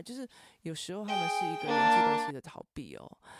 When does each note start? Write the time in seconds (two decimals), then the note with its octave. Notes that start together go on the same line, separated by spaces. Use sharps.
1.08 G#4 G5
1.67 A#3 D4